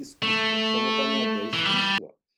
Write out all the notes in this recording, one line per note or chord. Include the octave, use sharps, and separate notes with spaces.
A3
E3
G3